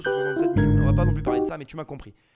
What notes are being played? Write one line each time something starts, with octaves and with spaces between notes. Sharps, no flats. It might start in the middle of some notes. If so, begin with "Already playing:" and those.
G4 B4 F#6 G6
E4 F4
G1 G#2 D3 A#4 G#6
D#4 F#4 G4